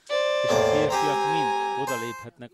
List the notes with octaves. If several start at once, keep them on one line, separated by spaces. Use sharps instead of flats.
C5 D5
E2 A2 A#3
C4 G4 G#5 A#5
C5